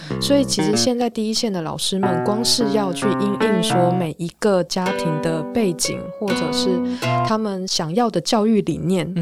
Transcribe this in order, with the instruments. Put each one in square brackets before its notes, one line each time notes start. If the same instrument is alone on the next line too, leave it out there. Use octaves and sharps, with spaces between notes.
[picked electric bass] C2
D#3
A#2
[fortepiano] B2
C#3
C3
A3
C2
[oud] G3 B3
C#5
F#2 B3
B2 F4 E5